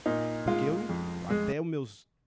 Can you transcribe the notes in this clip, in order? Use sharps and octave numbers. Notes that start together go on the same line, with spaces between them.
A#2 D#4
G#3 F4
F2
G#3